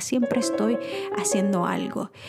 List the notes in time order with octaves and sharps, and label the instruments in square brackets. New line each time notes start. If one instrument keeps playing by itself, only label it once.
[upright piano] C#5
C5
E4
C#5
C#5
G4
G#4
C#5